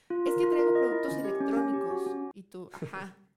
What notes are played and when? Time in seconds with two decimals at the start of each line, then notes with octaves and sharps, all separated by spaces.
0.10 F4
0.27 A#4
0.43 F4
0.59 A#4
0.75 D#5
0.92 E4
1.08 C#4
1.25 G4
1.41 C#4
1.57 C#4
1.73 G4
1.90 F#4
2.06 C#4